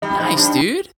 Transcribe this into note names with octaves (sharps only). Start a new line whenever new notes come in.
G3 D#4
F3 D#4
G3 D4